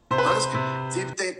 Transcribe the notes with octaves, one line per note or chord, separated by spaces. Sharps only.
C3 C5
B4
C5
C3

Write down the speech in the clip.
¿Sabes qué? Si te